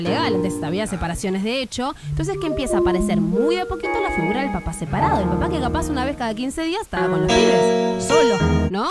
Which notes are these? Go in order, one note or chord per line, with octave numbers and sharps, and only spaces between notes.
G2 A#2
D3
G4
D#5
F4
G#3
A#4
D#4 F4 G#4 B4 C#5 C#7
G3 D#4 A#4 G#5
C#3 G3 G#4
D#2 D4 G#4 A4
F3
D#4
F#3
A#3 E4
A#4
E2 D#3 G#3